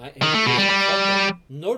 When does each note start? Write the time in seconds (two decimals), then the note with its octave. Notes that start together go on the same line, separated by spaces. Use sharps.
0.22 D#3
0.34 A3
0.46 B2
0.58 G3
0.70 G3